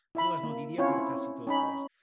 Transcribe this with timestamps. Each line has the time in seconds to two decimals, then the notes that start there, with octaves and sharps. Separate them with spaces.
0.15 E4 E5 B5
0.44 A#3
0.78 C4 C#4 E4 F4 C#5
0.98 E4
1.47 C#4 D#4 B5